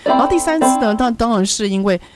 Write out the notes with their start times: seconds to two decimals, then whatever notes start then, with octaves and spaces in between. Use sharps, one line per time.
0.06 C4 E4 A4 D5
0.61 C4 E4 A4 D5